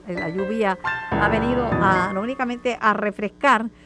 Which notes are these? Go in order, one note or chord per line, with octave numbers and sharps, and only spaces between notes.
D4 B6
C5
A5 C6 F6 G6 A6 E7
C#2 A#2 E3 A#3
A#1 F2 B2 E3 D#6 A6
C#6 C7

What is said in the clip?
La lluvia ha venido a, no únicamente a refrescar,